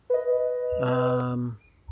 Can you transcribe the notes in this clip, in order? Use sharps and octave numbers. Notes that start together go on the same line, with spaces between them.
B4 D#5